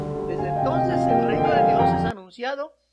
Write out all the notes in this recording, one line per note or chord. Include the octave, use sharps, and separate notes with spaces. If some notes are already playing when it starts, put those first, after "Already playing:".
Already playing: D2 D3 G3
G3
D2 F5 G#5
D#5 G5
C3
D#5 G5
F3
F5 G#5
A#3 D#5 G5
D3
G5
F5 G#5
G3
F2 G5 A#5